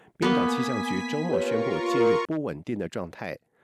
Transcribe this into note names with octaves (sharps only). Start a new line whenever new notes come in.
A#3 B3 G#5 B6
F4 G4 A#4 B4 C#5 C#6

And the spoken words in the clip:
冰岛气象局周末宣布进入不稳定的状态，